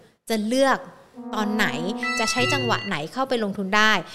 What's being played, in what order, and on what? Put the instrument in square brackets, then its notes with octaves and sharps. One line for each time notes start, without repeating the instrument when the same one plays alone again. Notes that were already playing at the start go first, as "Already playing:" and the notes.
[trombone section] A#3 B3
[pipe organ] E6 [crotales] B6
[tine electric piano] G1 A#2 F#4 [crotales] B6 F7